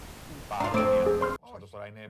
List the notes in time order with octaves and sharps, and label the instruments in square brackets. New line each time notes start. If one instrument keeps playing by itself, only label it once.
[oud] D4 F4 [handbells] A#5
[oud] F2 C4 [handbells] A3 D6 D7
[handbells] G#4
C5 C6 F6